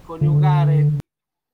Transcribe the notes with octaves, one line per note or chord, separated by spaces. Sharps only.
D3